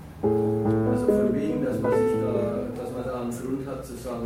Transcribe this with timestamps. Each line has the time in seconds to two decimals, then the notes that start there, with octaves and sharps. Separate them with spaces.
0.23 A2 G#4
0.45 A2
0.65 A2
0.86 B3
1.08 G#3
1.29 G#3
1.49 B3
1.71 A2
1.84 B4
1.92 B3 A4
2.13 A2
2.34 G#3
2.55 B3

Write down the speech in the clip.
Also von wegen, dass man sich da, dass man da einen Grund hat zu sagen,